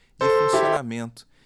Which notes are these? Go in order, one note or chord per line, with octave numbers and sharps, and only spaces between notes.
A4 C5
E4 G4